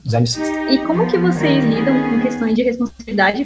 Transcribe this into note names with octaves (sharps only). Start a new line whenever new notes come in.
D#4 G4
F3 B3
D#3 G3 A#3 C#4 A#4
D#3 B3 C#4 G#4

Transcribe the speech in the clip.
Design System. E como que vocês lidam com questões de responsabilidade?